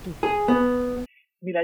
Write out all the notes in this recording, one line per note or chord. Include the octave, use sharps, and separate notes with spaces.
G#4
B3